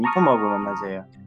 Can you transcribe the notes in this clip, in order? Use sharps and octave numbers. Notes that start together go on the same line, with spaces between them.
A5 A#5 C#6 D#6 F6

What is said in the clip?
mi pomogły, mam nadzieję